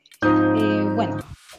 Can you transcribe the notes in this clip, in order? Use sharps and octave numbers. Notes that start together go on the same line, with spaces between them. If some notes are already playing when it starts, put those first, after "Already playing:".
G#2 F3 C4 D#4 D#6 G6